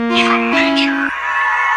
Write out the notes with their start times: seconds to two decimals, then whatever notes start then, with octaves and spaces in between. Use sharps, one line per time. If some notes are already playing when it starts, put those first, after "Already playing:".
Already playing: A#3
0.10 F4
0.52 C#4 E4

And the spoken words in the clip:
From nature